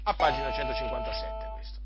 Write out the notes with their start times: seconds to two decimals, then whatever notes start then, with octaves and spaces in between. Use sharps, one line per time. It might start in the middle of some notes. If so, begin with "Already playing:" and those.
0.20 A3 F#5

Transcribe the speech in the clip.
A pagina 157 questo.